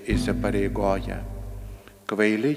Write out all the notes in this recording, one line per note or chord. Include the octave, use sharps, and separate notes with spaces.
G1 A2 C#3 B3